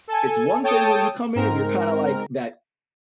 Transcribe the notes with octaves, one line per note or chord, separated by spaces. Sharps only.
A4 G#5
A4 C#5 G5 A5 D#6
G#2 C4 A#4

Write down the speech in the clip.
It's one thing when you come in and you're kind of like that